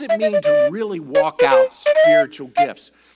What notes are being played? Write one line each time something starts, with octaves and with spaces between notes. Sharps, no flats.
E5
D#5
D5
D5
C#5
B4
C5
D5
D#5
E5
F5